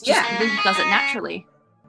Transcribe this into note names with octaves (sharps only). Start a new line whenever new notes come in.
A#3
C#4
G#4
D#4
C#4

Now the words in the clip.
just yeah. who just does it naturally